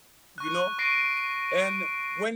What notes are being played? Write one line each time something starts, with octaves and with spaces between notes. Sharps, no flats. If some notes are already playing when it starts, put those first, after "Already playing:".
C#6 F#6
C#6 A#6 C7 D7 D#7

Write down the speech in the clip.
you know. And when